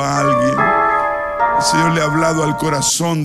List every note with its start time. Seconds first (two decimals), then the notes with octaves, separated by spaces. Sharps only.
0.16 C#5 D5
0.57 E4 G#4 G#5 A5
1.39 A#3